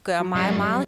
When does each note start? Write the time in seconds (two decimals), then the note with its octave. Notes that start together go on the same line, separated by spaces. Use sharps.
0.19 F#3
0.35 F#2 G3
0.51 G3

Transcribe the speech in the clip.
gør mig meget